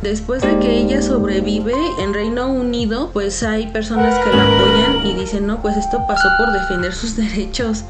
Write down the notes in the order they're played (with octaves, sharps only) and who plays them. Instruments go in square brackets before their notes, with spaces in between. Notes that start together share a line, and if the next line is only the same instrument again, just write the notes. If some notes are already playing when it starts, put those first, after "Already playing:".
[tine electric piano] G#3 A#3 D#4 G4 C5 D5
C6
[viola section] A#4 [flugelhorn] B4 [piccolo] F#5
[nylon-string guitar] D#2 G#2 C#4 [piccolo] F#7
[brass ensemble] G5
[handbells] F6 F#6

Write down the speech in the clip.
Después de que ella sobrevive en Reino Unido, pues hay personas que la apoyan y dicen, no, pues esto pasó por defender sus derechos.